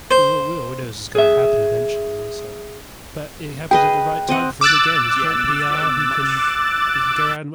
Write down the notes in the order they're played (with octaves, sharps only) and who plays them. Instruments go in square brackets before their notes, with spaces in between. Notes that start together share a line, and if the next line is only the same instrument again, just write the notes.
[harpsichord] C5
[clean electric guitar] G#4 E5
[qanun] G#4 B4 D#5 [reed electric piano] G5
[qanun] C4 D#5 F#5
[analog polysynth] D6 E6 F#6 A6